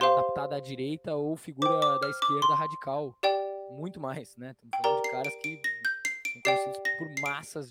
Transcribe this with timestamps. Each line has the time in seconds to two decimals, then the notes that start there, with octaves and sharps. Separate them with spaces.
0.01 G4 C5 F5 C6
1.62 C5 G5 D6
1.82 D6
2.03 F6
2.22 D6
2.42 C6
3.23 G4 D5 G5
4.73 G5
4.84 G4 A#4 D5 G5 A#5
5.04 C7
5.24 D7
5.44 D7
5.64 A#6
5.85 G6
6.05 C7
6.25 D7
6.45 G4 D5 G5 C7
6.85 A#6
7.17 C7
7.26 D7